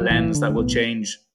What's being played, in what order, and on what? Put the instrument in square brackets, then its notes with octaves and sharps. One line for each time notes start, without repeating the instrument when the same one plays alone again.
[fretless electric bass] F#3
B1 A2 E3
D3
A3
B1 A2 B3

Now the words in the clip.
lens that will change